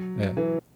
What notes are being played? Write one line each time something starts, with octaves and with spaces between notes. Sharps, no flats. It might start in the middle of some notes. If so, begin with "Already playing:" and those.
Already playing: F#3
E3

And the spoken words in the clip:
é.